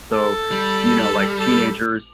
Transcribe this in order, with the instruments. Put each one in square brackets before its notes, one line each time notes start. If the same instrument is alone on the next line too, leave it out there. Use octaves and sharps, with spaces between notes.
[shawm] A4
[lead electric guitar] G3
[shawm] A4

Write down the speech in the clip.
So, you know, like teenagers.